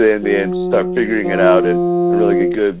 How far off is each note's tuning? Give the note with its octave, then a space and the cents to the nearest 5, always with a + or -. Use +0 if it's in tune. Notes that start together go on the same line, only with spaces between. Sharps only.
F#3 -35
F3 +0